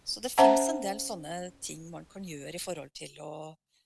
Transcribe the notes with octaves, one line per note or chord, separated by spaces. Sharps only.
C#4 C5 E5 F#5 A5 A#5